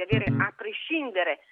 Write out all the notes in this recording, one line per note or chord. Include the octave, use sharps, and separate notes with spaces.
A#2 C#3
A#2 C#3